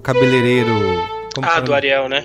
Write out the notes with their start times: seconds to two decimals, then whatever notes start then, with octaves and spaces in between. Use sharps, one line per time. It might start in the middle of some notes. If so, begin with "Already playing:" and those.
0.14 B4
0.58 A4